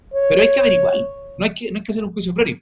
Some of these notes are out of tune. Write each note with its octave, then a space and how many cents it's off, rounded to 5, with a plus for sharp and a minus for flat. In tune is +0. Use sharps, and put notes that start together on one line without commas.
C#5 -5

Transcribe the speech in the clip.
Pero hay que averiguarlo. No hay que, no hay que hacer un juicio priori.